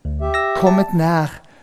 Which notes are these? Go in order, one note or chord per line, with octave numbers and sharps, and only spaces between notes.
D2
G4 E5
E6 A#6
A5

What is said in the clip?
kommet nær